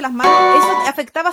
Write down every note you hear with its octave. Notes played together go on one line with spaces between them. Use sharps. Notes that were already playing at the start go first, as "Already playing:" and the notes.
F#4 B4 D5 C#6
B5